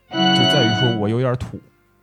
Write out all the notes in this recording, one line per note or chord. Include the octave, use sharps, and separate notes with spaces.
C#3 F#3 E4 F#5 F#6